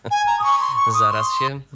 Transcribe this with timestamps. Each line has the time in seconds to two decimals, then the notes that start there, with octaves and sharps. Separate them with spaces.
0.11 G#5
0.27 A#5
0.39 D#6
0.44 C#6
0.60 C6
0.77 C#6
0.94 D#6
1.10 C6